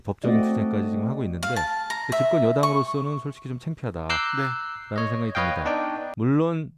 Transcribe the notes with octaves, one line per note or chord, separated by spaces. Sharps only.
A3 C4 F#4 D5 D#5
F5
A5
A#5
E5
C#6
A#5 D6 E6 F#6 G6 C7
C#5 D#5
B4 C#5 D#5 F5 G5
B3 D4 D#4 D5 G5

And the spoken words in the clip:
법적인 투쟁까지 지금 하고 있는데 그러니까 집권 여당으로서는 솔직히 좀 창피하다라는 네. 생각이 듭니다. 물론